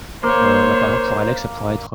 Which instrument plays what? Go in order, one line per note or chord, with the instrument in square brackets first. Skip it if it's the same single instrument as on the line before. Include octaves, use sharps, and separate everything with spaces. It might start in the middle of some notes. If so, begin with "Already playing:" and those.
[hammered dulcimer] A#3 [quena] C5 [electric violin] C#5 C6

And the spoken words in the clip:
euh, bah, par exemple, pour Alex, ça pourrait être.